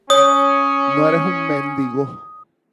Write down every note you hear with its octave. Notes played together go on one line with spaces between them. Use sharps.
C#4 C#5 D#6